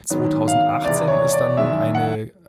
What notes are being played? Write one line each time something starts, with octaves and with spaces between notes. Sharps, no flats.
G#2 D#3 F#3 B3
F5
E2 C3 E3 G#3 D5
C#5
D5
F#2 D#3 G#3 E5
F#5